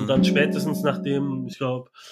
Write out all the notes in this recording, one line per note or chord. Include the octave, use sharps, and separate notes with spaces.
F#3 G#3 C4 D4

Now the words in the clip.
Und dann spätestens nachdem, ich glaube,